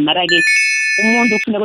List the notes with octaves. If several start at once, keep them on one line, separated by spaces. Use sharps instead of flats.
A6
D#7
C#7
E7